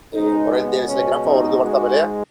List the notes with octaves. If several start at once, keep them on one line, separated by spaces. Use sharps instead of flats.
C#2 B2 G#3 D#4
B3
C#2 B2 G#3 C#4
D#4
G#2 G#3 F#4